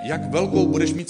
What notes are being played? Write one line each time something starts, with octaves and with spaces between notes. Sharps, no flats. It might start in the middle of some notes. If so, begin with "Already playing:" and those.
Already playing: F5
G1
F#2 D#3